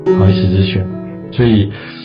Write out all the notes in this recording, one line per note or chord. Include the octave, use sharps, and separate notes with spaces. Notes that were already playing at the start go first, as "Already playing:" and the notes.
F#3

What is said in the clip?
啊，一时之选。所以，